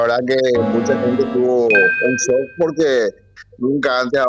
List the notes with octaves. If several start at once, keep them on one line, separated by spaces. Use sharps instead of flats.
G#2 C3 E3 A#3 C#4
G6 D#7